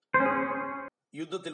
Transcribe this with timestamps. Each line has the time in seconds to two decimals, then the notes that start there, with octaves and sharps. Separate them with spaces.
0.14 C5
0.20 C#4
0.25 G#4
0.31 C#4